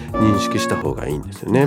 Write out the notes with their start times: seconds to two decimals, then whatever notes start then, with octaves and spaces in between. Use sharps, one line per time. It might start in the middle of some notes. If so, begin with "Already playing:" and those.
Already playing: A#2 A#3
0.14 A#2 F3 A#3 C#4 D5
0.56 C#5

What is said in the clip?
認識した方がいいんですよね。